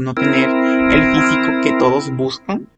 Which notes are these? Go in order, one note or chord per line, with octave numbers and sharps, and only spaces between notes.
C4 E4 A#4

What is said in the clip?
no tener el físico que todos buscan.